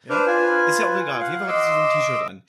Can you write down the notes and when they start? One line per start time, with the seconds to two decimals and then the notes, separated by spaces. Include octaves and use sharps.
0.10 D4 B4 C5 D6 F6
0.26 F4 B4 G#5
1.20 F5 F#5
1.48 D#5 C6 D6 E6